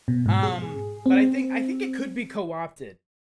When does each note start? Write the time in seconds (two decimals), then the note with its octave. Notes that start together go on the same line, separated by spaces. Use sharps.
0.08 B2
0.26 G#2
0.43 G#4
1.06 C4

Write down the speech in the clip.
Um, but I think I think it could be co-opted.